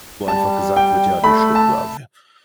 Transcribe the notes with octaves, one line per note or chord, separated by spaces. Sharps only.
G3 A5
G5
A3 B5
A5